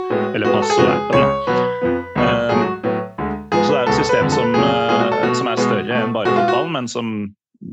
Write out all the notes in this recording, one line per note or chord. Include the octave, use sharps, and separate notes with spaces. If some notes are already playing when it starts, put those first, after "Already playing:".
Already playing: F#4
A2 G#3 B3
A2 G#3 B3 F#4
A4
G#4
F2 C#3 F3 G#3 B3 F#4
G#4
C#2 C#3 G#3 C#5
B2 F#3 B3 B4
F2 F3 B3
C#2 B2 F#3
G#2 F#3 A3 G#4
F#4
A2 F#3 B3
D2 D3 G#3
G#2 F3 G#3 B3 G#4
B4
C#2 B2 G#3 B3 A4
A4
B4
F2 D3 G#3
A4
B4
F2 C#3 F#3 A3 G#4
B2 G#3 B3 G#4
F#4
A4
B2 A3 F#4
B2 G#3 B3
B2 A3
B2 G#3 B3 F#4
F4
F#4